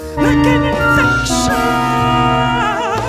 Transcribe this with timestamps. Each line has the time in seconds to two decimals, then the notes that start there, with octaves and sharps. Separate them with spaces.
0.17 G#1 C3 D4 A#5
0.80 C3 F6
1.29 D1 B3 E4